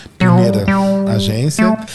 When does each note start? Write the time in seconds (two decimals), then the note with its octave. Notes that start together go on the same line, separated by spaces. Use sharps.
0.21 F#3
0.28 F3
0.36 F#3
0.44 G3
0.68 G3
1.59 A3